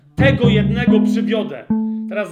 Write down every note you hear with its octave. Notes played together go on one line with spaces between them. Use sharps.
E2 G2 B2 D3
D2 C#3 G3
G#3 B3
A3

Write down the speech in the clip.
Tego jednego przywiodę. Teraz